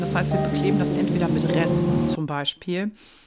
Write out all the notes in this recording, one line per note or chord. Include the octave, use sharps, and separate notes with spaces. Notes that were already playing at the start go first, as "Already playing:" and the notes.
Already playing: D2 G3 F5
D2
G3 D#5 G5
D3
D2
F3
D#2
D#2
F3
D#2
D#2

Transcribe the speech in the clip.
Das heißt, wir bekleben das entweder mit Resten zum Beispiel